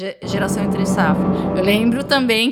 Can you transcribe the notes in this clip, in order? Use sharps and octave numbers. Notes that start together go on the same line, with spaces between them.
F#1 B1 F2 D3 E3 G3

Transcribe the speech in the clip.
geração entre safa. Eu lembro também